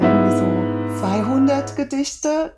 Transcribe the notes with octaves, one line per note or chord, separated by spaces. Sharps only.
G#2 B3 E4 E5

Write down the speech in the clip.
irgendwie so 200 Gedichte,